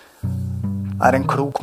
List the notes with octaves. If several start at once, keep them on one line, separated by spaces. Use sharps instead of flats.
F#2 B2 F#3
G2 G3
F#2 B2 F#3
D#3